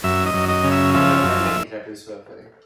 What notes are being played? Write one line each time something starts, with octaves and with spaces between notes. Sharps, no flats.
F#2 E5
D#5
F#2
D#5
C#3
E5
F3 E5
F#2